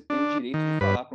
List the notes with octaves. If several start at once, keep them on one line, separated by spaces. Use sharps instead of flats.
D4
D#3
G2 B4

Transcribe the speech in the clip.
tem o direito de falar para